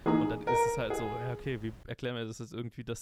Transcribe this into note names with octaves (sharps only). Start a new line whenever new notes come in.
E3 A#3 D#4 G#4
A#4
G#4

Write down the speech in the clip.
Und dann ist es halt so, ja, okay, wie erklären wir das jetzt irgendwie, dass